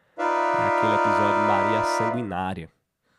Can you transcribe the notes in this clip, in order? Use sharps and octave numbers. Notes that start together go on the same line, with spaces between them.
D#4 F4 B4 D5 E5 F5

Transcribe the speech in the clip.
É aquele episódio Maria Sanguinária.